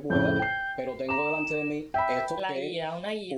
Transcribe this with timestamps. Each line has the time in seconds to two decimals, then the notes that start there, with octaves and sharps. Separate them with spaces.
0.10 F2 A2 C#3 G6
0.39 G5 C7
1.09 A#5 D6 E7
1.94 E5 G5 B5